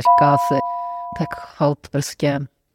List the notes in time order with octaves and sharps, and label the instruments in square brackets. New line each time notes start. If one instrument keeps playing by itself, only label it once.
[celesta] F5 B5